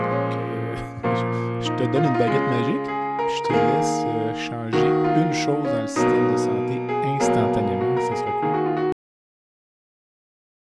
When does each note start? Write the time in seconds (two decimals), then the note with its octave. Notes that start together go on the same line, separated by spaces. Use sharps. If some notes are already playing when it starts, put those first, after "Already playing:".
Already playing: A#2 F3 G#3
0.11 C#4
1.03 A#2 F3 A#3
1.65 D#4
1.95 F4
2.04 D#4
2.14 F4
2.27 C#3 G#3
2.88 G#4
3.19 A#4
3.45 A#4
3.49 D#3 A#3 G#4
4.73 D#3 A#3 F#4
5.04 F4
5.65 C#4
5.96 B2 F#3 A#3 D#4
6.89 G#4
7.19 B2 F#3 A#3
7.81 F#4
7.96 A#4
8.11 G#4
8.26 G#4
8.42 D#3 A#3 G#4
8.54 F#4
8.66 F4
8.77 F#4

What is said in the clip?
Donc, je te donne une baguette magique je te laisse euh, changer une chose dans le système de santé instantanément, ce serait quoi?